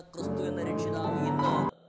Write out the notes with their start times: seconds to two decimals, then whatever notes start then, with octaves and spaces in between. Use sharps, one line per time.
0.19 F#2 C#3 F#3 A3 D4
0.62 G#2 E3 A3
1.03 D3 F#3 B3 E4 A5
1.26 A#5
1.39 B5
1.46 C#3 E3 G3 B3 C6